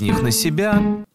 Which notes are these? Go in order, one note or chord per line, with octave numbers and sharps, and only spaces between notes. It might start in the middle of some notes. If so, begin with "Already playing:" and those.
A3
G#3